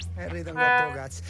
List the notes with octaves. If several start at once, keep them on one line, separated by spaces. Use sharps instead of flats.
B3